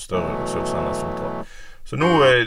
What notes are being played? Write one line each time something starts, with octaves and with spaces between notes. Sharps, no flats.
B2 E3 F#3 A3
G2 F#4 C6 G6